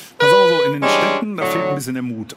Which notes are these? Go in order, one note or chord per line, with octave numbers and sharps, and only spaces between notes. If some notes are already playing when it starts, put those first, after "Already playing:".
B4
E3 G3 G#3 C#4 D4
A2 D3 F#3